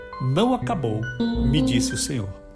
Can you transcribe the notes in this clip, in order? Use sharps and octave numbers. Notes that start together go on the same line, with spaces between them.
C6
B2
F#6
A#3
A#1
C4
G6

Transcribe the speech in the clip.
não acabou, me disse o Senhor.